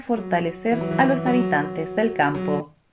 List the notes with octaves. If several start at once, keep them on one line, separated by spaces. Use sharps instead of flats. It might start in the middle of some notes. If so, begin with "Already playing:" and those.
F#3
E3
F#3
E3
F#3
F#3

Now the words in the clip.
fortalecer a los habitantes del campo.